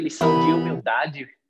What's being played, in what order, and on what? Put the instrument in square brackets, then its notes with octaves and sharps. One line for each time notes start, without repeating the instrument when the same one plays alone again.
[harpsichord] C2 [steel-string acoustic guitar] E3 B3 [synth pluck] E4 A#4 [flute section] B5